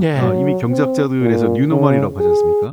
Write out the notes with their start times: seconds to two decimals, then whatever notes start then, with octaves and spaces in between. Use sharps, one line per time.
0.20 F#3
0.70 C4
1.21 A#2
1.72 C#3
2.20 G#4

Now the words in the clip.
예. 아, 이미 경제학자들에서 new normal이라고 하지 않습니까?